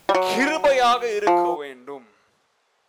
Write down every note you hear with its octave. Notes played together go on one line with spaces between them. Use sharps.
G3
F#3
F3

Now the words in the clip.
கிருபையாக இருக்க வேண்டும்?